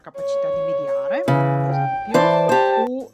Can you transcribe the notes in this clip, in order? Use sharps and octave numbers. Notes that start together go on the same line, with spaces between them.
C#5
C#3 E3
G5
E3 C5 D5 A5
G4 C5 A5